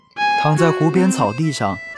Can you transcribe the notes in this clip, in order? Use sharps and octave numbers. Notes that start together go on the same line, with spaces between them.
G#5
F#4
C4